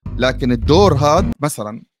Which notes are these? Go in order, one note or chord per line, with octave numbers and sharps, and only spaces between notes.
G1
E2 A2
D#2 G3